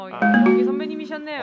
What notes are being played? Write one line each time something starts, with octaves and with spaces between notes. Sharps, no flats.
G#3
A#3
F#4